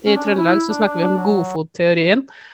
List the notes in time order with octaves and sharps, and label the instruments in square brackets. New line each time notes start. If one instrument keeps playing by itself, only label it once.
[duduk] C#4
D4
C#4
E4
D4
D4
D4
F#3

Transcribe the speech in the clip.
I Trøndelag så snakker vi om godfotteorien